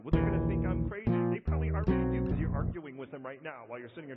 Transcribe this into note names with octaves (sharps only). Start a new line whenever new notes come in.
A#1 D#2 E3
A#2 F3
D#2
B1 F#3 G3 C4
F1 A#1